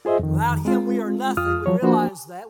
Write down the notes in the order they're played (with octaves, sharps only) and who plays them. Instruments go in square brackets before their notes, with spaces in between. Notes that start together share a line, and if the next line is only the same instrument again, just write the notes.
[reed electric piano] F4 G#4 C5 D#5 E5
F2 D#3
G#3 C4 F4
F2 F4 D#6 F6
F3 F#3 C#5
F3 A#3 D4 F#4 C5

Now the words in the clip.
And without Him, we are nothing. We realize that.